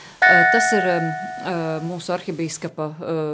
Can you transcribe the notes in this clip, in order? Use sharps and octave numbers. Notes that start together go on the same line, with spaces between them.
E5 F#5 F#6 A6 A#6 C#7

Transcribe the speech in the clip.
Tas ir mūsu arhibīskapa